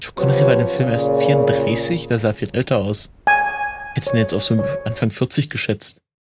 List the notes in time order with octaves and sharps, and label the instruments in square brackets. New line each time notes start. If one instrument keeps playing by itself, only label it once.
[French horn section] F3 F#3 C4 G4 B4 C#5
A#2 C#3
[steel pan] G#5
C#5
C#5